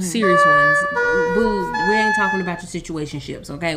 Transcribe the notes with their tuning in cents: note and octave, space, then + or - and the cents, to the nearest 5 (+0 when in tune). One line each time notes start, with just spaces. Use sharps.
D5 -30
B4 -40
A5 -40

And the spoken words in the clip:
serious ones. Boo, we ain't talking about your situationships, okay?